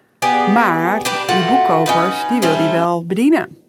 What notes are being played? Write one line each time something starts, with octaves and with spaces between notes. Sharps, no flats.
B3 G4 G#4 D5
D4 G4 B4
A3 F4 F#4 F#5
C#4 D#4 B4
G3 A3 C#4 C5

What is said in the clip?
Maar die boekkopers, die wil die wel bedienen.